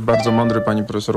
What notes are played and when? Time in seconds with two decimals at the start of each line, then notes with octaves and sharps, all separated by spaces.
0.13 E5
0.20 G5
0.26 D5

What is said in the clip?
bardzo mądry pani profesor